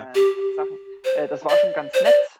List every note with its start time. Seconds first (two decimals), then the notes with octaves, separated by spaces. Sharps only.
0.15 G4
1.05 C5
1.49 D5
1.94 C5
2.05 D5